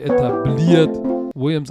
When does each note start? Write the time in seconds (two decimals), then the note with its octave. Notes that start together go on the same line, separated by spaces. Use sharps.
0.09 B3 C#5
0.29 E4 G4
0.48 A3
0.67 C4 F4
0.86 A3
1.05 C4
1.10 F4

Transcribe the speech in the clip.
etabliert. Williams